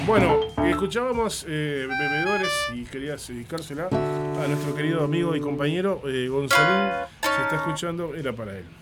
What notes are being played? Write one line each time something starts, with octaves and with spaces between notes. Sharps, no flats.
C#2
A4
G7
D2
E6
G5
G#5
D5
D3 F#4 E5
C#4 F4 B4
C#4 D#4 A5